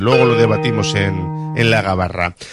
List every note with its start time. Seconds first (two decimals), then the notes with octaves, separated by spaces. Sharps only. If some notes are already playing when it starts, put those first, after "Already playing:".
0.12 D#3 A#4 G5 D#6 D#7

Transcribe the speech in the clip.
Luego lo debatimos en, en la gabarra.